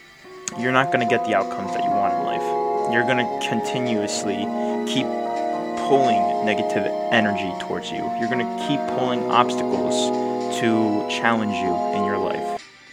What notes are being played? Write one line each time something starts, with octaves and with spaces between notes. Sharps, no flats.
F#4
F3
F3
B3
F#4
F3
C#4
C#3
F#4
G#3
C#4
C#3
D#4
A#2
A#2
G#3
D#4
A#2
D#4
F3
F3
G#3
D#4
F3
F4
F#3
F#3
A#3
F4
F#3
D#4
B2
B2
G#3
D#4
B2
F4
G#3
B4
B3
F4
G#3
F4
F3